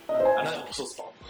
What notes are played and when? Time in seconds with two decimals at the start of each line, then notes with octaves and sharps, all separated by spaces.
0.09 D#5
0.15 E5
0.20 C5
0.25 G#5